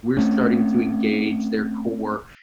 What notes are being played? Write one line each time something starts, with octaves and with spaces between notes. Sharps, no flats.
A3 C4 C#4